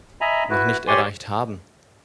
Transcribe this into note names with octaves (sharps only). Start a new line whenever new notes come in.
D#5 E5 G#5 A#5 B5
E4 F#4 B4
G4 C#5 D5 G#5 C6